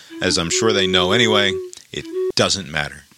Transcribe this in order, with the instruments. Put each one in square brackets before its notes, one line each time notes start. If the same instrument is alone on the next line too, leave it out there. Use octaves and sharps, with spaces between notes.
[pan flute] E4
D4
E4
F#4
E4
F#4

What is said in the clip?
as I'm sure they know anyway, it doesn't matter.